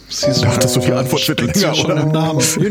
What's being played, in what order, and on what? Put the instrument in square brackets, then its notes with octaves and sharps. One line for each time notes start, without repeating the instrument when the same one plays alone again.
[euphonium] B2 [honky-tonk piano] D5
[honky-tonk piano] C5
[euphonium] D#3
[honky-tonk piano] B4